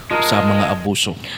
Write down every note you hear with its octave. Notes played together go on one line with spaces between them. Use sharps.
G#3 F4 A#4 D#5 A5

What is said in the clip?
sa mga abuso.